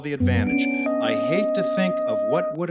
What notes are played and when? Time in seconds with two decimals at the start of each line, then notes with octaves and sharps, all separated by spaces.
0.20 F#2 B3
0.47 C#4 D4 D7
0.86 D#5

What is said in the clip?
the advantage. I hate to think of what would